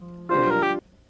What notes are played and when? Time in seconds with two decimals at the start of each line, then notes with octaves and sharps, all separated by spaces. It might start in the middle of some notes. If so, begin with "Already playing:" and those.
Already playing: F3
0.29 G3 D4 F4 C5
0.51 A#4
0.63 G4